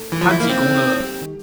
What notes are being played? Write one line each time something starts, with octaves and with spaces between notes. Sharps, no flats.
E3
F3
E4
A#3
C4